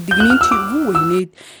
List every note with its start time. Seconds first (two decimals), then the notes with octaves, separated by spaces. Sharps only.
0.11 G6
0.20 F#6
0.30 F6
0.41 E6
0.51 D6
0.95 E6